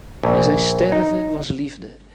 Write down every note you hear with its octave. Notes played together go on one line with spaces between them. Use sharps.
A#1
D#4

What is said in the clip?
En zijn sterven was liefde.